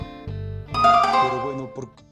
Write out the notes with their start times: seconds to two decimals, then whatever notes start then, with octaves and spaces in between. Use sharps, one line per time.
0.74 D#6
0.84 F5
0.94 D6
1.03 G5
1.13 C5